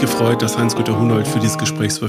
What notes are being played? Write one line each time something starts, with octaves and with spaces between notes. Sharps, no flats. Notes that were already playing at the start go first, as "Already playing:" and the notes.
Already playing: A#3 C4 D#4
G3
G#3
G#3
G3
F3
D#3
C#3
D#3
D#3
D#3